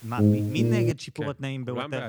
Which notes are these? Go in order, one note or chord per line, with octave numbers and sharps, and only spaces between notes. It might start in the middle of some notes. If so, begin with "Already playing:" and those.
G#2
A#2